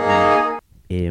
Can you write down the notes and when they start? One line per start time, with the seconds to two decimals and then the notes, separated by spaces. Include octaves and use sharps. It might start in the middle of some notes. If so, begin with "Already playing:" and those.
Already playing: A#3 D#4 G#4
0.09 A#5
0.30 G#5